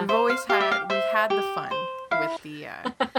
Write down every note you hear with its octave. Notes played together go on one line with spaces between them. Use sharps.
C5 E5
F5
G4 F5
E5
F5
C5 E5
G4
C5
E4 F5